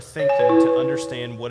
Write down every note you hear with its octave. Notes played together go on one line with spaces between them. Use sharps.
C#5
G#5
B4
E4